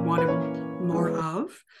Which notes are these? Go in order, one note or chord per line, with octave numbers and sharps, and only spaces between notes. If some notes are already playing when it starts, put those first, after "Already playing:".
Already playing: A#2 A#3 C#4
B4
E3 A#3 C#4 C#5
E3 G#3 B3